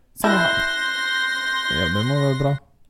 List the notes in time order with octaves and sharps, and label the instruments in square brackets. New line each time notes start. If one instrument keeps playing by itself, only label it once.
[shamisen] E4 [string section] C6 A#6 [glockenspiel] F#6 E7 [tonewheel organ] G6